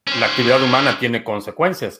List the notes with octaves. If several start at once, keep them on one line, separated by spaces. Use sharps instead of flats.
C#4 C5